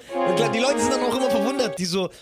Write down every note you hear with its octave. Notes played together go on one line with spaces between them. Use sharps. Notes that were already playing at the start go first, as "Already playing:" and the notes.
C4 F4 G#4 C#5
A#3 D#4 G#4
C#4 G4 C#5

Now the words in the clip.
Ja, Klar, die Leute sind dann auch immer verwundert, die so.